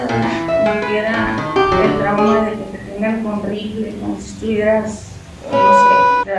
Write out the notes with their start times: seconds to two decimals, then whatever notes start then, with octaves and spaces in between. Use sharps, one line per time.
0.09 A#2
0.22 E3
0.48 E5
0.66 G#3
0.82 B4
1.14 A2
1.38 D#3
1.56 G4
1.72 F#3
1.84 D3
2.18 G#4
5.53 C#4 B4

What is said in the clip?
¿verdad? Como quiera el trauma de que te tengan con rifle, como si estuvieras, no sé, que